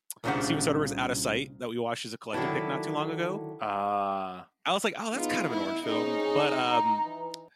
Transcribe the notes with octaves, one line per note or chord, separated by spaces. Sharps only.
C2 A#2 C#3 D4 C5 F#5
D3 D#3 F#3 E4 A5
E3 G#3 B3 D#4 F4
E4
C4 C#4 D#4 G#4
A#5
E3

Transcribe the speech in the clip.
Steven Soderbergh's Out of Sight that we watched as a collective pick not too long ago. Uh, I was like, oh, that's kind of an orange film. But um,